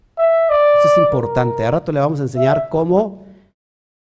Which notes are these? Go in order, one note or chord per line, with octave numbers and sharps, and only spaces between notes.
E5
D5
A#4
E5